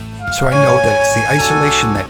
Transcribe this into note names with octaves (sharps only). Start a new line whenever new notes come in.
F5
C#5 G#5
D4 F#4 A4